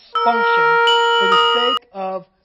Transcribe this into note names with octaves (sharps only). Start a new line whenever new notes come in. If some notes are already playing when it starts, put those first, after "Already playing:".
A#4 E6
F#7
D#6